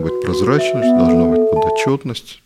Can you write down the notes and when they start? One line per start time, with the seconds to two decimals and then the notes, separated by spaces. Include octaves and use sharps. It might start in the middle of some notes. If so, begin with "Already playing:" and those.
Already playing: B4
0.09 F#4
0.33 F#4
0.58 E5
0.82 B3 E5
1.08 A4
1.32 A4
1.56 A5